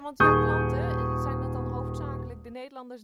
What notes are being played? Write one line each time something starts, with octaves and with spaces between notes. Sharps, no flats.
D#1 D#3 G#4 C#6 D#6 G6